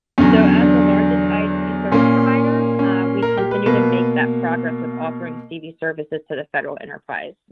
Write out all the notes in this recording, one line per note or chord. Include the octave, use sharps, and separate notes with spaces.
E2 D3 F#3 C#4
D4
A#2 A#3 C#4
C#4
A#4
G4
B4
B2 A#3 B4